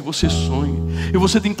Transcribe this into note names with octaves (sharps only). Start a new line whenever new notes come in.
E2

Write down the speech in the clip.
você sonhe. E você tem que